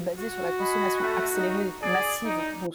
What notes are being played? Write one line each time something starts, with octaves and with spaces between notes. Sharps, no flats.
F#4
D#5 G#5 B5
A3
D#4
G#4 D5
D#4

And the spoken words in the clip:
basé sur la consommation accélérée massive, donc